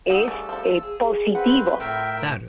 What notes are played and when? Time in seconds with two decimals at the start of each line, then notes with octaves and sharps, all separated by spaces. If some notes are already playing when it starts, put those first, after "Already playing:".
0.10 G3 A3 D#4 F#5 E6
0.28 C#3
0.49 F3 A4
0.83 G#4
1.35 C4 B4 F#5
1.80 A2 F4 A#4 E5 G5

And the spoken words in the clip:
es eh, positivo. Claro.